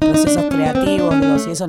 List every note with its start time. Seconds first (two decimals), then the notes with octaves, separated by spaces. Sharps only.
0.02 D#4
0.14 D#4
0.27 D4
0.38 D4
0.51 C#4
0.66 B3
0.75 C4
0.86 D4
0.98 D4
1.11 C#4
1.22 C#4
1.35 A3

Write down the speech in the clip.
procesos creativos, digo, si eso